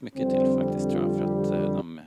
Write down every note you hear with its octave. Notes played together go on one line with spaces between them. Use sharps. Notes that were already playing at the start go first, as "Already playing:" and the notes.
F2 D3 G3 C4
F4
G4